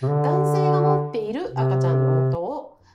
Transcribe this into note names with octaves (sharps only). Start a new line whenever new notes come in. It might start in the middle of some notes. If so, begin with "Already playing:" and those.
C3
D3
C3